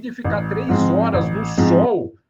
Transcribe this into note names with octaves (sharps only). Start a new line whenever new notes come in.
A1
G#2 F3 G#3 C4
A1
G#2 F3 G#3 C4